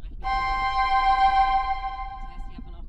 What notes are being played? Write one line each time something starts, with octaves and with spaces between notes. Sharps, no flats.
G5 C6